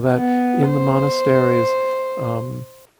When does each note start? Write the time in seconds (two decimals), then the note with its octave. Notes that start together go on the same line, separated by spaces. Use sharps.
0.18 B3
0.68 C5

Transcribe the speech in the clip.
that in the monasteries, um,